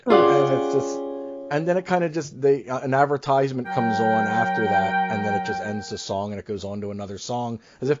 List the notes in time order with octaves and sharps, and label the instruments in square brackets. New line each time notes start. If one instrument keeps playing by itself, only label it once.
[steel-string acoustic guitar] C#4 G4 G#4 [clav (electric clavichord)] F4 D5 F#5
[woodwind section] F#3 A#4 G5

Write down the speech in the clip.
And it's just. And then it kind of just they uh, an advertisement comes on after that, and then it just ends the song, and it goes on to another song, as if